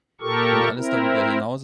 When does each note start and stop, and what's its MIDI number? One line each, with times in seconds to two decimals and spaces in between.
0.21 0.69 46
0.21 0.69 67
0.21 0.69 69
0.21 0.69 70
0.21 0.69 85
0.76 1.38 60
0.76 1.38 64
0.76 1.38 70